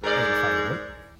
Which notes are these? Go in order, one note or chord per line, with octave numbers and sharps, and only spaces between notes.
G#2 A#4 D5